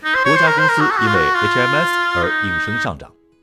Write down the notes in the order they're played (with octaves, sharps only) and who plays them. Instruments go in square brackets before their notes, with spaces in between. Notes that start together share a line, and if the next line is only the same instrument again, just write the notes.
[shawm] D#4
C5
C#5
C5
A#4
C5
A#4
F#4
A4
F#4
F4
F#4
F4
D#4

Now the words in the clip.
多家公司因为 HMS 而应声上涨。